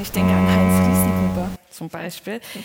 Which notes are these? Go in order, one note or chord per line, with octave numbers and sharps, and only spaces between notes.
F#2